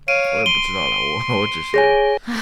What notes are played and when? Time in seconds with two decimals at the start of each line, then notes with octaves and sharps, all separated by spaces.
0.08 C#5 F5 D7 D#7
0.46 C6 G7
1.74 G#4 C#5 G#5 A#6